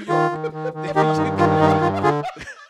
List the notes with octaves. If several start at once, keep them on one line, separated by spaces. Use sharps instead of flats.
D#3 F4
D#3
D#3
D#3
D#3 D#4 G4
G2 D#4
D#3 F4
G2 D#4
G2 F4
D3 F4 G#4